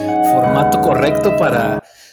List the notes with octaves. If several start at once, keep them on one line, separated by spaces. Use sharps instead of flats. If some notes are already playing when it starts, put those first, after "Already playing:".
Already playing: G#2 F#3 C#4 C#5 D#5 G#5
F#5
D#5
D#2 C#3 G#3 B3 F#5
E5
D#5
E5
C#2 C#3 G#3 D#4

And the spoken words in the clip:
formato correcto para